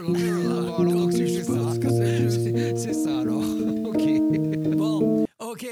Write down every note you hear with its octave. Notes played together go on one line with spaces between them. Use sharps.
F3
A#3
F3
A#3
A#2
A#2
A#2
A#3
D#4
A3
A3
D#4
D#3
D#4
A3